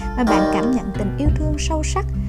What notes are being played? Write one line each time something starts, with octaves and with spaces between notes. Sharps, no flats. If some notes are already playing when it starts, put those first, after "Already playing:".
Already playing: F4 A4
D#2 D#3 G3 G4 A#4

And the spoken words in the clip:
mà bạn cảm nhận tình yêu thương sâu sắc